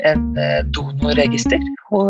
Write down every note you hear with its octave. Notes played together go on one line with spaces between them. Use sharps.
C#2 A#3
C#3
C#2
C#3
C#2 A#3
B3
B2 A#3
C#2 C#4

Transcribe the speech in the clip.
en donorregister